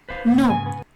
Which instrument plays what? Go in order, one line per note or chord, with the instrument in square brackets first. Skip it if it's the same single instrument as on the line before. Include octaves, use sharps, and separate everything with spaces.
[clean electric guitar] B4 C5 F5
B1 F2 A#3
[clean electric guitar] G#2 C#3 [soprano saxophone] G#5
[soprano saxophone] B3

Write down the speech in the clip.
No,